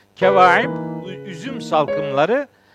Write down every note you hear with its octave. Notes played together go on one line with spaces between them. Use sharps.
C#3 B4
E3 A#3 D#4
C#3
E3 A#3 D#4
G#3 C#5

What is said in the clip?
Kevaib, üzüm salkımları